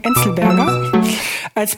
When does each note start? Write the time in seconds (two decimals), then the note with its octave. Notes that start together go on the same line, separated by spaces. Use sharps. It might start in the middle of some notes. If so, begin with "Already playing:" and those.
0.06 E6
0.16 B2 D6
0.42 F#3 A3
0.50 E6
0.59 D6
0.67 B2 E6
0.93 F#3 A3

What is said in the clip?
Enzelberger als